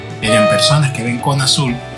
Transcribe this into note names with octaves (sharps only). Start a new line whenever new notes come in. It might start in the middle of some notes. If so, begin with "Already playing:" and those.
D#5